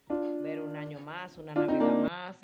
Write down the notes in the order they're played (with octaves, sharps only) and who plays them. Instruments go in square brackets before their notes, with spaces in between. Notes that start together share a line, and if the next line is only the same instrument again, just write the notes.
[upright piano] D4 F4
D4 F4
C4 D#4
A#3 D4